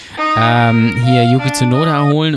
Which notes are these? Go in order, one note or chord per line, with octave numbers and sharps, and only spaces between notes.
D#4
A#4
F5
D4
D#5